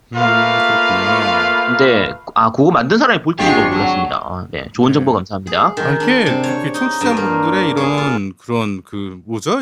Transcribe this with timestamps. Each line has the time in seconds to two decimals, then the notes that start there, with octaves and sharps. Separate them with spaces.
0.16 A3 A#3 F4 B4 F5
3.38 G#1 G#3 D4 F4 G4 C#6
3.72 F#3
5.47 G#4
5.77 D#3
6.00 D4
6.26 C3
6.43 C#5
6.74 D#4
7.01 G2
7.17 A#3
7.77 G#4
7.98 F4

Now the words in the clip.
음, 그렇군요. 근데 아 그거 만든 사람이 볼튼인 건 몰랐습니다. 아, 네, 좋은 네. 정보 감사합니다. 아, 이렇게, 이렇게 청취자분들의 이런 그런 그 뭐죠?